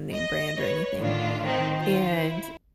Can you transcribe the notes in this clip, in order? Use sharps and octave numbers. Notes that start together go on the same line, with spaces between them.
D#5
B4 C#5
A2 D3 D#3 D4 F4
D#3 C4 D#4
F4 C5
E4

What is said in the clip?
name brand or anything. And